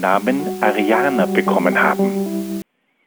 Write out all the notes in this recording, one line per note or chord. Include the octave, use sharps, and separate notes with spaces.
G3
F#4
F#4
F#4
G3
G3
G4
G3
E4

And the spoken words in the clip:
Namen Arianer bekommen haben.